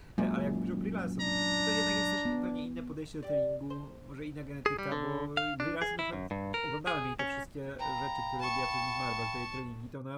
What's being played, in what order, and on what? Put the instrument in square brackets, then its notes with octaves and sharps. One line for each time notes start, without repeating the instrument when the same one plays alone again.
[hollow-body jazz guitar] F#2 A#2 [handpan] G#3
[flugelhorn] D4 [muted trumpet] A#5
[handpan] B3
[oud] G4 D5
C5
[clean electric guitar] G#4
G3
D3
F5
D4
G#4
E4
F#2
G2
A#4
G#4
C#4
[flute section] F5 G5 B5 [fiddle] A#5
[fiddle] A5 C#6